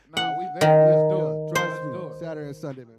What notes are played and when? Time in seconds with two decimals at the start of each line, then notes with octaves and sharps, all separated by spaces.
0.17 F#5
0.61 D#3
1.55 C5